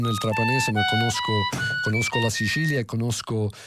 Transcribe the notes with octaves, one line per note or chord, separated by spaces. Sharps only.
D#6
A5
F#5
B5
F#6
D7
A#5
A#6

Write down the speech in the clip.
nel trapanese, ma conosco, conosco la Sicilia e conosco